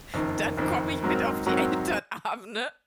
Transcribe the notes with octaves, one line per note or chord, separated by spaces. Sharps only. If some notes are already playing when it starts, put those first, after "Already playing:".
F#1 F2 D#3
F#1 F2 D#3
G#2 F#3 C4 F#4 A#4
G#2 F#3 C4 F#4 A#4